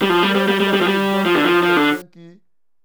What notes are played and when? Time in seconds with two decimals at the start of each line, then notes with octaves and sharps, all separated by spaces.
0.02 G3
0.09 F3
0.23 G3
0.35 G3
0.48 G3
0.60 G3
0.73 G3
0.81 F3
0.88 G3
1.26 F3
1.35 D3
1.44 F3
1.63 F3
1.77 D3